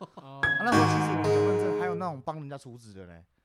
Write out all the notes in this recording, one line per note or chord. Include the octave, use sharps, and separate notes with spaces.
G#6
G#2 D#3 F#4 G4
G#3